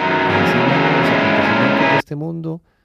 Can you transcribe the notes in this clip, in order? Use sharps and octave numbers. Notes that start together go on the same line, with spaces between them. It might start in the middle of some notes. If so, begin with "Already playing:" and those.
Already playing: F#2 D#3 F#3
E2 C#3 F#3 A#3 C#4
E2 C#3 F#3 A#3 C#4
A#2 G#3 C#4 E4
A#2 G#3 C#4 E4
A#2 A#3 E4 G#4 B4